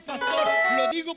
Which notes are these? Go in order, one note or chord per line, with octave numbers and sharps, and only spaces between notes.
C#4
B4
C#4 C#5
D#5
A4 E5
F#4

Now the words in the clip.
pastor? Lo digo